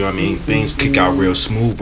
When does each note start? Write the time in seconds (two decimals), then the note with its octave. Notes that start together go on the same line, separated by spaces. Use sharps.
0.18 E3
0.47 D3
0.78 C#3